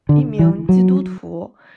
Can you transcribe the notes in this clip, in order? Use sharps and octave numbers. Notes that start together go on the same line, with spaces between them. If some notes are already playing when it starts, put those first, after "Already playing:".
D3
E3
F#3